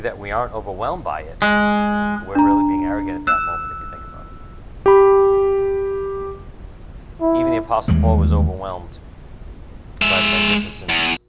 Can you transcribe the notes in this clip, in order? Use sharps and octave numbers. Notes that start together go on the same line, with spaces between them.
G#3
D4 A#5
E6 F#6 E7
G4 B5
E4
D#2 E3 G3 G#3
G#3 E5
E2